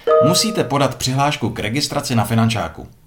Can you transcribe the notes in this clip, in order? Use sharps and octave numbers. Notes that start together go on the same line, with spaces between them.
A#4 D#5 D#6